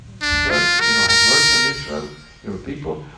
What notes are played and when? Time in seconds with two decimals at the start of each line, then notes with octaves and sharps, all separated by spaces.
0.22 D4
0.50 F4
0.80 A#4
1.09 A#4